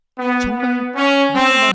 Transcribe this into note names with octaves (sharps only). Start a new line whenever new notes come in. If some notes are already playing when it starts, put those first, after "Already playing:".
B3
B3
C#4
C4